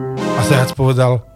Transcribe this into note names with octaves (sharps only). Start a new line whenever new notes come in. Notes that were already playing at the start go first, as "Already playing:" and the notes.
Already playing: C3
F3 G#3 D#4 C5